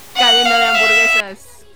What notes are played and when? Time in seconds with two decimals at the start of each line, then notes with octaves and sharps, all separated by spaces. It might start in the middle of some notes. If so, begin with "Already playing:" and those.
0.16 F#5
0.45 F5
0.75 E5